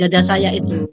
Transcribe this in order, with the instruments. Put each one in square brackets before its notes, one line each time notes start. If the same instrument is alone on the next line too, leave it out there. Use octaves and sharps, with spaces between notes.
[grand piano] F#2
F#2
G#2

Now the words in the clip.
dada saya itu